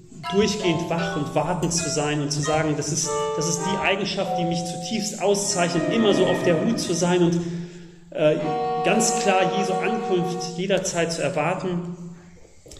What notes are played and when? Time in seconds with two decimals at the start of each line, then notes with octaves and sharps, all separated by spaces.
0.24 F5 B5 E6 G#6 F7
0.60 C#5 E5 F5 A5 C6
0.98 G4 D5 G5 E6 F#6
1.12 C#6
1.77 E5 F6 G#6 D#7
2.43 E5 C6 D#6 A#6
3.03 A4 D5
3.56 D#4 G4
4.25 C5 F#5
5.44 C3 F3 D4 E4 D#5
8.38 A#3 F#4